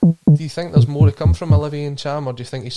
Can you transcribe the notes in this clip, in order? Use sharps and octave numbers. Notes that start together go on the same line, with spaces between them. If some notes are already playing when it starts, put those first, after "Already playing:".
E3
D3
A#2
G2
E2
F#2